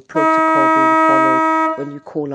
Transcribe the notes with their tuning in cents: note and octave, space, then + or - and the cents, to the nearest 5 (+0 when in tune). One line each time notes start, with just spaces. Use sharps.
D#4 +45